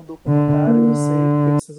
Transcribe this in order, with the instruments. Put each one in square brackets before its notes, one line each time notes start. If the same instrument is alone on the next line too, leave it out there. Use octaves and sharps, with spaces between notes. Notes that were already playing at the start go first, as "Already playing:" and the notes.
[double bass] D3
[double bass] D3 [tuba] A#3